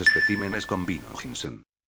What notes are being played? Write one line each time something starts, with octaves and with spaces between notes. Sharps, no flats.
A6